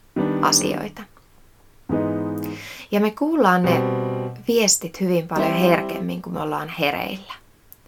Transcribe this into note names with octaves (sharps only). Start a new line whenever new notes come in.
D#3 G3 B3 D4
G#2 E3 G#3 B3 D#4
B2 G3 C4
G3 C4 E4 G4 C5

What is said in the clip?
asioita. Ja me kuullaan ne viestit hyvin paljon herkemmin, kun me ollaan hereillä.